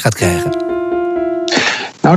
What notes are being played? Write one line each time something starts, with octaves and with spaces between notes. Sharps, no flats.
F4
E4
F4
F4
E4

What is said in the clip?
gaat krijgen? Nou,